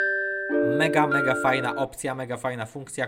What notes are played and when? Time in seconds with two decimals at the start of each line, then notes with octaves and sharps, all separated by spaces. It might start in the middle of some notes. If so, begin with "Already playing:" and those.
Already playing: G4 D5 G6 A6
0.49 D4 F4 A4 D5
1.11 F6